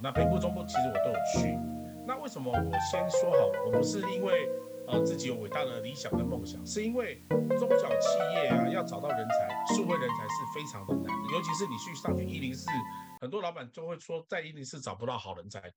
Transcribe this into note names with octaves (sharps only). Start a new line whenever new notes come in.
E2 C3 E3 G#3 D#5 F5
E5 F#5
D5 E5
D#5 F5
E2 C3 F3 A#3 D#4
F2 C#3 E3 F5 G5
G5 A5
C#5 D#5
C5
B4 C#5
B4
A2 F3 A#3 D#4 B4
B4
C5
G#2 E3 A3 C#4 E4 B4
C5
E2 C3 F3 A#3 D4
D#3 G3 A#3 B4
C5
B4 C#5
C#5 D#5
D5 E5
E5 F#5
D5 E5
C3 F3 A#3 C#4 E4 D#5 F5
E5 F#5
D#5 F5
A5 B5
D#3 G3 A#3 A#5 C6
B5 C#6
A#5 C6
A#5 C6
C3 F3 G#3 C#4 E4
B5 C#6
C6 D6
A#5 C6
F#2 D3 F#3 A3 C4
A5 B5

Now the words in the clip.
那北部、中部其实我都有去。那为什么我先说好？我不是因为呃自己有伟大的理想跟梦想，是因为中小企业啊要找到人才，数位人才是非常的难的。尤其是你去上去一零四，很多老板就会说在一零四找不到好人才。